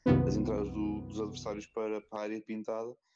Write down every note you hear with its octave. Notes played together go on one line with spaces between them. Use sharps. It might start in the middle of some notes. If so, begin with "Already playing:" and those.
C2 F#2 C3 D#3 F3 B3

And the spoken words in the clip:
as entradas do, dos adversários para, para a área pintada.